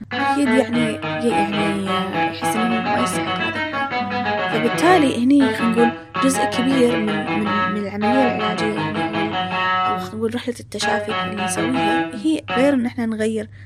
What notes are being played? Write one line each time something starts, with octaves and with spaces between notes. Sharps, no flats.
B3
C#4
A3
D#3
D#3
E3
D#3
E3
F#3
E3
E3
F#3
F#3
G#3
F#3
E3
F#3
E4
D#4
C#4
B3
B3
G#3
F#3
D#3
F#3
E3
D#3
E3
A3
F#3
E3
F#3
G#3
F#3
E3
E3
D#3
E3
F#3
G#3
G#3
F#3
F#3
E3
D#3
E3
E3
F#3
F#3
G#3
F#3
F#3
E3
E3
F#3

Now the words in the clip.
أكيد يعني يعني يحس إنه ما يستحق هذه الحياة. فبالتالي هني خلينا نقول جزء كبير من من من العملية العلاجية يعني أو أو خلينا نقول رحله التشافي اللي نسويها هي غير إن إحنا نغير